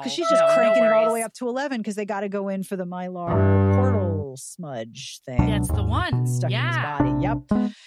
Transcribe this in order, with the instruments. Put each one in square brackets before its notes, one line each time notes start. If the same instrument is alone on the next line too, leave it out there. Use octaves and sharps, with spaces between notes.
[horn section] E5
[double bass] G2
[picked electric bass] C#2 B2 F#3 D4
D#2 G#2
B2
A#1 C3 D4
G#3 B3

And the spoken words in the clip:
because she's just no, no cranking it all the way up to 11 because they got to go in for the mylar portal smudge thing. That's the one. stuck yeah. in his body. Yep.